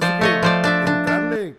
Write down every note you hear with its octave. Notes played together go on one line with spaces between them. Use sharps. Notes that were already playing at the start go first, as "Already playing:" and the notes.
F3 C5 D5
A3 C#5 D#5
F3 C5 D5
D4 D5 E5
D4
D4